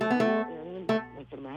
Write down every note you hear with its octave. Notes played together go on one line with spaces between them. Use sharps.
A3
B3
A3
A3